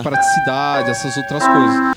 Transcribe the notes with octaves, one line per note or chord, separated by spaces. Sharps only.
G5
C#5
C4 E4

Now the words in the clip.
em praticidade, essas outras coisas.